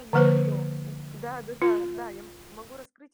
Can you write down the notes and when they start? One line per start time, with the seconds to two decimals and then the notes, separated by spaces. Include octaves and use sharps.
0.13 D3 F3 A#3 B4 C5
1.62 F4